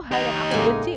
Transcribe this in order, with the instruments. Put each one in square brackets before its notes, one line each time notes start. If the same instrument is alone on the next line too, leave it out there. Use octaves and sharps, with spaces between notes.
[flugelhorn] D#4 [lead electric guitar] G4 D#5
[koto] A2 G#5 [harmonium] C#3 G#3 A#3